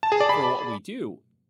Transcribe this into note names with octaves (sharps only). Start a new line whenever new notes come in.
A5
G#4
D5
B5